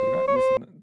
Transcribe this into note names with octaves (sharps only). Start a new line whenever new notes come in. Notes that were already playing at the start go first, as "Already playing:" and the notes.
Already playing: C5
C#5
C5